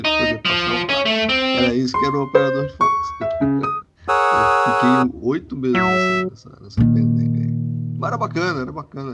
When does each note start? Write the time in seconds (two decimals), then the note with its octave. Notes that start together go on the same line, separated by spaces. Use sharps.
0.05 D#4
0.45 F3
0.89 C#4
1.05 A3
1.29 C4
1.94 C6
2.35 C5
2.81 C#6
3.21 E5
3.41 C#3
3.63 D#6
4.08 G#4 A#4 C#5 F#5 D#6 E6
5.75 F#3 E5
6.77 A#2 D#3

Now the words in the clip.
ele poder passar o fax. Era isso que era o operador de fax. Eu fiquei oito meses nessa, nessa, nessa pendenga aí. Mas era bacana, era bacana,